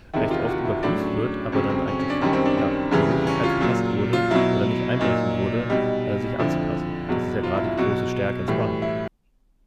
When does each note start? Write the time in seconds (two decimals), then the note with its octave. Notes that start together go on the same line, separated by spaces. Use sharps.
0.14 E2 C3 D#3 E4
0.31 F4
0.48 F#4
0.65 E4
0.83 A2 F#3 D4
1.00 C#4
1.52 F2 C#3 F#3 C#4
1.70 C4
1.88 C#4
1.99 C#4
2.10 D4
2.21 F#2 D#3 G3 C#4
2.33 C4
2.46 D4
2.57 C4
2.91 E2 C#3 E3 G3
3.27 C#4
3.44 F4
3.61 A#2 F#3
4.13 F4
4.31 B2 F#3 E4
4.99 A#2 F#3 D#4
5.70 B2 G3 D#4
6.38 F2 D3 F3 E4
7.09 E2 B2 F#3
7.43 F4
7.54 E4
7.66 E4
7.77 B2 F#3 F#4
8.48 A2 E3 G3
8.82 E4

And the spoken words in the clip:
recht oft überprüft wird, aber dann eigentlich ja, die Möglichkeit verpasst wurde oder nicht einberechnet wurde, äh, sich anzupassen. Und das ist ja gerade die große Stärke in Scrum.